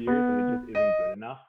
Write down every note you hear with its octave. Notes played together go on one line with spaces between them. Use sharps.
B3
D#5